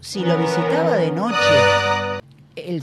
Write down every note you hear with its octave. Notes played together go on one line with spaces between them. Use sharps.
E3 F3 B3 C#4 A#4
G2 B3 D5 A#5 D#6 F#6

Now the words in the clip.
si lo visitaba de noche, el